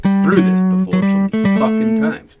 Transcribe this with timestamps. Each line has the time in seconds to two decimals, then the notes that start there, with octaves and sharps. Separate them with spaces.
0.05 G3
0.32 G3
0.37 F#3
0.93 F#3
1.02 G3
1.33 A3
1.45 G3
1.56 A3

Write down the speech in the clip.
through this before so many fucking times.